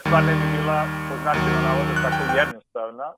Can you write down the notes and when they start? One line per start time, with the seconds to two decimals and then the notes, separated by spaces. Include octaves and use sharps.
0.05 D#2 D#3 G3
1.34 D#2 D#3 F#3
1.96 F#6
2.12 G5
2.29 G5